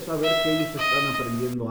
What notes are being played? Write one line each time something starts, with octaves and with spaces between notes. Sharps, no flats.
E5
D#5